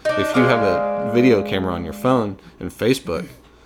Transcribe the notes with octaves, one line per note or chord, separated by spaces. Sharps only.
D4 D#4
G#3 C5 D5 F5